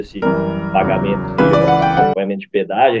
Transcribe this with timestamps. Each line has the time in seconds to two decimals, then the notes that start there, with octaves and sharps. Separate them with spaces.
0.22 F#2 E3 G3 A#4
0.81 E2 C#3 F#3
1.38 C#2 C#3 E3 B4
1.53 D5
1.68 F#5
1.82 G5
1.97 D3 G3 F#5